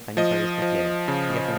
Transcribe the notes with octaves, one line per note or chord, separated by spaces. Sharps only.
F3 D#5
F3
C#3